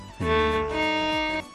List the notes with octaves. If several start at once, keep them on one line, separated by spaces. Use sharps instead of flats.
A3
D#4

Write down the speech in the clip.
うん。